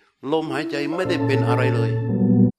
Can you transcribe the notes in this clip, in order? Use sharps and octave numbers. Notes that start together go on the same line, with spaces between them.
E4
C5 D5 F5 C6 E6
A#2 C#4 A4 A5
A#2 F#3 G3 A#3 B3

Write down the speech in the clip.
ลมหายใจไม่ได้เป็นอะไรเลย